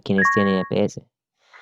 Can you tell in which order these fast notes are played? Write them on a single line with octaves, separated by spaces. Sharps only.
G#6 A#6 C#6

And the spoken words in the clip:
quienes tienen EPS.